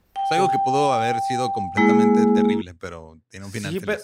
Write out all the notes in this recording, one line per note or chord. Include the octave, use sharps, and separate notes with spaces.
G5
G#3 A#3 E4 G#4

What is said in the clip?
Es algo que pudo haber sido completamente terrible, pero tiene un final Sí, feliz.